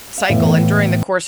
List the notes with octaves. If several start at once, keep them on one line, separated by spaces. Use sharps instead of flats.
F5
A2 E3 B3 E5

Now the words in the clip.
cycle and during the course